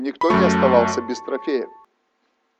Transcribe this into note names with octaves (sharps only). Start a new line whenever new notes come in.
B5
F#2 F#3 A3 A5 C#6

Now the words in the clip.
никто не оставался без трофеев.